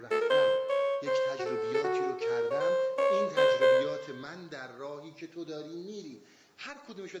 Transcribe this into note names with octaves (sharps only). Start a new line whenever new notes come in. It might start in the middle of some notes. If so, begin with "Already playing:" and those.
A4
A#4
C5
C#5
C5
F#4
A4
A4
F#4
A#4
C#5
C5
C#5
C5
C5